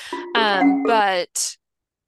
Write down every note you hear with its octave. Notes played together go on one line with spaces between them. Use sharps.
F4
G#4
G5
C#4 F#5
A4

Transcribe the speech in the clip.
Um, but